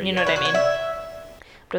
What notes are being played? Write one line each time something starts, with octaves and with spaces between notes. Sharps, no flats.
C#5
B4
F#4
C#5
E5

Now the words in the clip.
you know what I mean? But